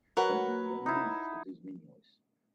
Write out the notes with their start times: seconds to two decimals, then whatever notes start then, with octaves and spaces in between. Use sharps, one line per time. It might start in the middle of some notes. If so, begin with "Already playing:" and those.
0.17 F#3 A#4 B4 F#5
0.86 D#4 E4